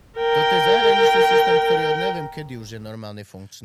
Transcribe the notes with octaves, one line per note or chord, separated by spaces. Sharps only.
A#4 G5